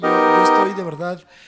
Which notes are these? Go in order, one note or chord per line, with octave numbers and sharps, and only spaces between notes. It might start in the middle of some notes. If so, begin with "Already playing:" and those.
B3 D#4 G4 A#4 D#5